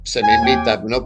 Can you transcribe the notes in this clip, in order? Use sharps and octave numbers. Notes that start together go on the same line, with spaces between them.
D#2 G#5
A#3 G5